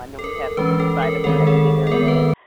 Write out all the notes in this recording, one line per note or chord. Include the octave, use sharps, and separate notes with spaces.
A4
A#4
E3 G#3 C#4 B4
A4
A#4
D#3 G#3 C4 A4
G#4
A4
D#3 G#3 B3 A#4
B4